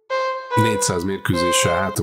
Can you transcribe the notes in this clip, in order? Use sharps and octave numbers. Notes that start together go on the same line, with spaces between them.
C5
B4
C5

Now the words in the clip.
400 mérkőzéssel háta